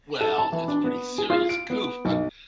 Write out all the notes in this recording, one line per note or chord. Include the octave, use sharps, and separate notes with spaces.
A4
A5
E3
D4
B3
G#4
F4
D7
B3
B1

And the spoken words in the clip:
Well, it's pretty serious goof, but